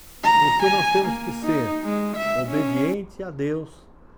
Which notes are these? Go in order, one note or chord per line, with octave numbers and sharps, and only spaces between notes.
A#5
G#5
A#3
D#4
G#3
E5
C#4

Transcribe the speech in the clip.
Porque nós temos que ser obedientes a Deus